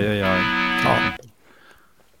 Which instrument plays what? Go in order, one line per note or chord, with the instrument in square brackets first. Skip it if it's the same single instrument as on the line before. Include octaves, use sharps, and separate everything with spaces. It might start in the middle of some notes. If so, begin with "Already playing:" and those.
[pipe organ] F#3 B3 E4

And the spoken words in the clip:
My AI, till ja. exempel.